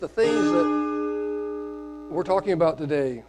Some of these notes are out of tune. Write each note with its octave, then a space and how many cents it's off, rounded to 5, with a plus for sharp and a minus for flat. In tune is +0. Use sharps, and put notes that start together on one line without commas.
D4 +30 G#4 +0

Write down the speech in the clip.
the things that we're talking about today